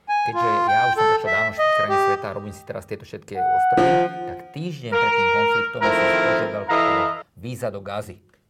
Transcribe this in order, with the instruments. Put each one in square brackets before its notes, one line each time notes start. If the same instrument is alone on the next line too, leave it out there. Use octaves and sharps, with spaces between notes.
[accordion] G#5
F4
G5
A4
E5
D#5
G4
[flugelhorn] F#5
[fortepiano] F3
[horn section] A#4
D#3 F3 A3 C4 E4 A#4
E3 E4 A4 D#5 F5 A#5